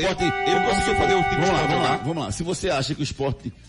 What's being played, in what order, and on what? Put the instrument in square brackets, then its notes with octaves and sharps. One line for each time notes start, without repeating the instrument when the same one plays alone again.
[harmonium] G4 F#5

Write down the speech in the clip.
esporte, Ele, vamos conseguiu fazer o time vamos lá, vamos jogar. lá, vamos lá. Se você acha que o esporte